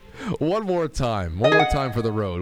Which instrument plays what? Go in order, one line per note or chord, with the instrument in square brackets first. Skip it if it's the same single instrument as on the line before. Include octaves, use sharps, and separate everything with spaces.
[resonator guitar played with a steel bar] D#5
G#4
F#5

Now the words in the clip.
One more time. One more time for the road.